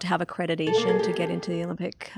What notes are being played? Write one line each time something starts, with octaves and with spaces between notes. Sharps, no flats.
A4
A#3
G#4
G4